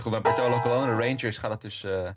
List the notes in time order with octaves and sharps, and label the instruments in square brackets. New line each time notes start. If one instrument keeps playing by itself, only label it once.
[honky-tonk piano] A#4 E5 G5 G#5 A#5 B5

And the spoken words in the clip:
Goed, bij Bartolo Colon, de Rangers, gaat het dus